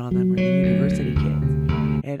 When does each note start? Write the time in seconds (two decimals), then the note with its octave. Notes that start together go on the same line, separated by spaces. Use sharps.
0.11 F#3
0.37 F#3
0.63 D2
0.90 D2
1.16 D2
1.42 C3
1.68 D2